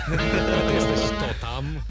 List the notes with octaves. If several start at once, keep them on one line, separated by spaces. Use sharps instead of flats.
A2 G#3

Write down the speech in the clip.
Ty jesteś to tam.